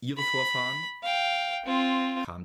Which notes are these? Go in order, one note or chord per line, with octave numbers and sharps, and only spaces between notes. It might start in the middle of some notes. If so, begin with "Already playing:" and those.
B5
F5 G5
C4 F4